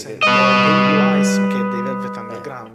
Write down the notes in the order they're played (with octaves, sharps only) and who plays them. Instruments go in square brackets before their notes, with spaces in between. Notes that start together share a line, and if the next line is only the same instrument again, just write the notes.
[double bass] G3 [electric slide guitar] B4 D#5